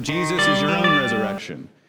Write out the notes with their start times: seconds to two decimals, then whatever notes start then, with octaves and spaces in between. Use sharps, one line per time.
0.09 D#3
0.39 G3 D5
0.69 G3
0.84 D5
1.00 G3